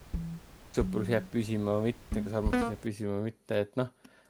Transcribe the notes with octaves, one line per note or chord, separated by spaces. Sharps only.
E3
F#3
G#3
A#3
B3
A#3